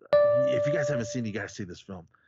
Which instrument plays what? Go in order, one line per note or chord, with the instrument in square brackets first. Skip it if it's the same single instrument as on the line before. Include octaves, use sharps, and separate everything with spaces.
[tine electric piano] D5